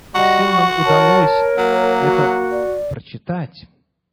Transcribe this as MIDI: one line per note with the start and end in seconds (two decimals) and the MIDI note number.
0.15 0.64 55
0.15 1.24 66
0.15 0.42 75
0.15 0.64 78
0.46 0.78 85
0.86 1.90 70
0.86 1.93 73
0.86 1.46 81
1.58 2.39 54
1.58 2.63 58
2.01 2.74 66
2.51 2.90 74